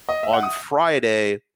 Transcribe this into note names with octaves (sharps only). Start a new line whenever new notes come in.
D#5
E5
F#5
D#6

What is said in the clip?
on Friday